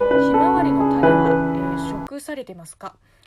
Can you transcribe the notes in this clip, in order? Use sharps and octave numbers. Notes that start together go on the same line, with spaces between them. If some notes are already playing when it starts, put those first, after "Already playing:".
Already playing: G#3 B4 D5
C#3 B4
A4
C#3
G#4
E3 B4
B4